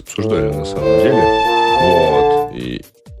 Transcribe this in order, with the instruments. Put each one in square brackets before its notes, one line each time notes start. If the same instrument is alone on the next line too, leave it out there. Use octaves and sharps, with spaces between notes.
[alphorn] A2
G2
[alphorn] A2 [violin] C5
[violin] A5
[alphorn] A#2
C3
D3